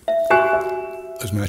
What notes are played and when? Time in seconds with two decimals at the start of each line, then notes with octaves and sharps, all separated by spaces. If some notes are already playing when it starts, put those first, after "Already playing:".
0.08 E5
0.30 F#4 G4 G#5 F#6 E7
0.53 E5